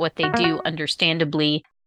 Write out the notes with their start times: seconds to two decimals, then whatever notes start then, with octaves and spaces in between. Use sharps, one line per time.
0.23 F#4
0.34 A#3
0.44 F#4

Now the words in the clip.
what they do, understandably.